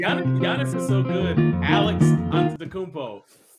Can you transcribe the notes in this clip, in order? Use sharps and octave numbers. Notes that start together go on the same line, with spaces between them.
F3 C4
C3
F3 C4
C3
F3 C4
C3
F3 C4
F2
D#3 A#3 F4
F2
D#3 A#3 F4
F2
D#3 A#3 F4
F2
D#3 A#3 F4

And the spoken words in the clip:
Giannis, Giannis is so good. Alex Antetokounmpo,